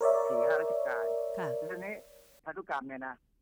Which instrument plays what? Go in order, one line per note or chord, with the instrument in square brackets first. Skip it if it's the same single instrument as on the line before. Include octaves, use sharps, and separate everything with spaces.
[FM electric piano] A#4 C#5 D5 E5